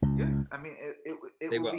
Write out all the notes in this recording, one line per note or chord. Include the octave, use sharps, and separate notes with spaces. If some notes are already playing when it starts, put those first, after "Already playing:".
C#2